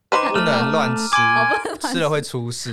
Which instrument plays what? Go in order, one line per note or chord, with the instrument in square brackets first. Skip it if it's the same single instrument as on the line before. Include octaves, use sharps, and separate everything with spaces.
[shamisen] D#3 B4 C5 [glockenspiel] A#5 D6 D#7
[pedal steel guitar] A3 [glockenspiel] F6
[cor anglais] G#5 [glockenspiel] C6 D7 [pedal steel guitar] D6